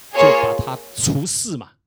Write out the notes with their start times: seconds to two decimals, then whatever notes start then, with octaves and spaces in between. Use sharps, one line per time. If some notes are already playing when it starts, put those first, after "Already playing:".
0.14 A#3 F4 G#4 C#5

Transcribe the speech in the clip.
就把它除四嘛，